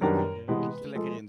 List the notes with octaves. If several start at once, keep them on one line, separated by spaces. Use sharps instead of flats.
F#2 D#3 G3 B3 D4 A#4
C3 E3 G#3 B3 B4
F3 G#3 A4